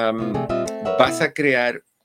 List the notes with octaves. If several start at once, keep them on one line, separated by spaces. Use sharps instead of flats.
C3 B3 F4
C3 A3 G#4 D5 G5
A#2 G3 C4 F4 D#5 E5
A3 C4
A#4 B4 C#5 E5 F#5
B2 B3 E4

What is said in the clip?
vas a crear